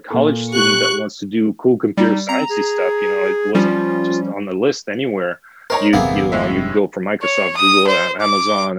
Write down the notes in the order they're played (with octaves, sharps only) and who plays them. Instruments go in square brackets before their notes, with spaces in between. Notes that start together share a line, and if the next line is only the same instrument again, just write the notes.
[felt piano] A#2 A#3 A4
[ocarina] G4 [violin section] C#6 F#6
[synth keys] G3 [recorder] D#4
[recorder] C4 [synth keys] A#5
[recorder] G#4
[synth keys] F3 G3 C#4 [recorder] F4
[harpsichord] D#4 C5 [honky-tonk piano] A#4 C#5 A#5
[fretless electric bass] G1 E2 [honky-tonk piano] C3 [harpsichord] A#3 B3 G#4
[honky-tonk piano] A2 G#3 E5
[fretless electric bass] F1 G2
[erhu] C#5
D#6
C5
D6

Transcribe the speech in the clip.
college student that wants to do cool computer sciencey stuff. You know, it wasn't just on the list anywhere. you you know you'd go for Microsoft, Google, Amazon,